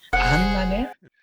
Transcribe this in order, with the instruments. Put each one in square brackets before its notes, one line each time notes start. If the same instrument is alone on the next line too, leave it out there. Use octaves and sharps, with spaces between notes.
[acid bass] F1 [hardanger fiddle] G#4 C5 [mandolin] F#5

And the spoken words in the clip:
あんなね、